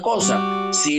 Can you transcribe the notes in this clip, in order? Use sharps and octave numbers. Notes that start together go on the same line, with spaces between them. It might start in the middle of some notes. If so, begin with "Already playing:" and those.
G3 F#4 G4 D6